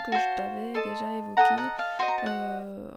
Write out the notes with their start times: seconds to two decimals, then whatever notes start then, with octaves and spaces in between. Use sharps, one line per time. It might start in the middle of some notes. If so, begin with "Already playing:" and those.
Already playing: F5 A5
0.12 F#4 A4 C5
0.74 A4 D#5 A5 C6
1.37 A4 C5 D#5 F#5 A#5
1.58 F#5 A#5
1.78 F5 A5
1.99 F#4 C5 D#5 C6
2.08 A#5
2.18 A5
2.26 F#5